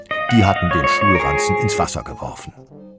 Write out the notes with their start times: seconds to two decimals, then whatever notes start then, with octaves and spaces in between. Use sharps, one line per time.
0.11 D#5
0.29 F#5
0.43 F5
0.56 D#5
0.71 C#5
0.84 C#5
1.01 C#5
1.15 A#4
1.20 G#4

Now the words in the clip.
Die hatten den Schulranzen ins Wasser geworfen.